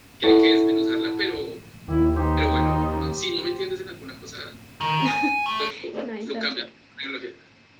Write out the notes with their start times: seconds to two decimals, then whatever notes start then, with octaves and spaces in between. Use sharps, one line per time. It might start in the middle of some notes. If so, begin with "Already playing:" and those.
0.23 E4 A4 C#5 F#5 C#6
1.88 D#2 E4 G4
2.16 D#4 G4 C5
4.81 D#3
5.05 G#5
5.46 A3